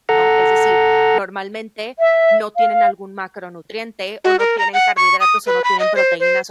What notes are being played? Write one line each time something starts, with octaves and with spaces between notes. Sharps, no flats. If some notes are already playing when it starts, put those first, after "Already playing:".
A4 F#5 A#5
E5
F5
F#4
A#4
A#5
F#5
C#6
D#6
B4
B5
D#5
C5
C5